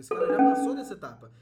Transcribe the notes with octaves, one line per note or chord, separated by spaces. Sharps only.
A4
B4
D4
C#4